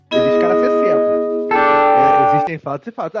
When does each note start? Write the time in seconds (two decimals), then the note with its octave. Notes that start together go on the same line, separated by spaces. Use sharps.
0.11 B3 E4 G#4 D#5
1.51 D4 A4 G5